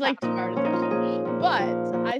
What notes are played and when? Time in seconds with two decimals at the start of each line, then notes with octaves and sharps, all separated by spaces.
0.22 A#2 F3 D#4
0.56 A#2 F3 C#4
0.65 D#4
0.73 F4
0.82 D#4
0.90 A#2 F3 G#4
1.25 A#2 F3
1.59 A#2 F3 F4
1.93 A#2 F3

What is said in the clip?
like two hour discussion. But I